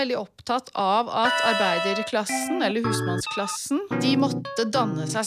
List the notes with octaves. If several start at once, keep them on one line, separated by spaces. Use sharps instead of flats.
D5 E5 B5 F#6
C4 E5 G5
A#2 D4 F#4 A4 G#6
A5 D#6
B2 D#3 F3 B3 C#4
C#5
C3 D#3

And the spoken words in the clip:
veldig opptatt av at arbeiderklassen, eller husmannsklassen, de måtte danne seg